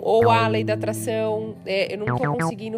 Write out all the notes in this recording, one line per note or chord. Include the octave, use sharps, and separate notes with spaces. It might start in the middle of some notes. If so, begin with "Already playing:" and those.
A2
B2
D3
E3